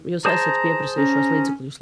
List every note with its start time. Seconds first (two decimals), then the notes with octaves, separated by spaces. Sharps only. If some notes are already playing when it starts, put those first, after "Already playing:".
0.25 G#4 C5 A5 A#5
0.97 C#4 A#5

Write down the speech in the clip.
jūs esat pieprasījuši šos līdzekļus,